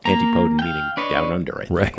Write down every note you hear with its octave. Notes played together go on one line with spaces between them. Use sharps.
A#3 A#5
F5 G5
D4 B4 C#5 D#5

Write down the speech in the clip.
Antipodin meaning down under, I think, Right.